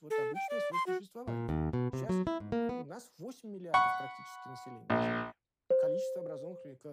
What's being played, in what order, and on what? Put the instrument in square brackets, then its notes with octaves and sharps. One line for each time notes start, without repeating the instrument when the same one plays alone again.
[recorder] A4
G5
D5
C6
F#4
[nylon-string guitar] A#2
D#2
B2
C3
F#3
E4
G#2
A#3
B3
[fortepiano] F#5 B5 C#6
A#1
[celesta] C5